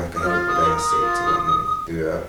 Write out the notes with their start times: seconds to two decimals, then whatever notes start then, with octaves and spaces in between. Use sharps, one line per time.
0.14 D#6
0.21 F4 F6
0.47 D#6
0.61 A#4
0.74 D#6
1.00 F4